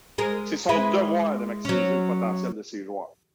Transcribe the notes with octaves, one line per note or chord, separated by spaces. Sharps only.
G#3 G#4 A#4
G#3 E4 B4
F#3 C#4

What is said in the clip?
c'est son devoir de maximiser le potentiel de ses joueurs.